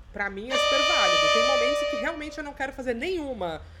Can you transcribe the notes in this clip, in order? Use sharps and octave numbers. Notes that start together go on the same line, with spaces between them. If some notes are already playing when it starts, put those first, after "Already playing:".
D5 D#5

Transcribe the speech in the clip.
Pra mim é super válido. Tem momentos em que realmente eu não quero fazer nenhuma